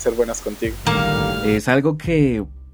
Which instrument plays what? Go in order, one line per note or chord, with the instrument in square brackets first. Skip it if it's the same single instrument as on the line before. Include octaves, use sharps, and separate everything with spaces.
[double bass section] B1 A2 G3 [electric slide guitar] D3 D#3 [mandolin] A#3 [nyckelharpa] F5